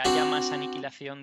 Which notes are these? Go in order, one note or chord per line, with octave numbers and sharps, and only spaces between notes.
C4 D4 F#4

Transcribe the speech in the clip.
haya más aniquilación